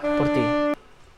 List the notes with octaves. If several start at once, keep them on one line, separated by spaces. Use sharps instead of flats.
D4